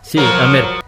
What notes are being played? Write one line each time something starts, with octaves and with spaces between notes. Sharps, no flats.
F3 F#3 A#4